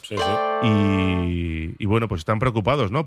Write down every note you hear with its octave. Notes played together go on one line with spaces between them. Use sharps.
A3 C5 D5 G5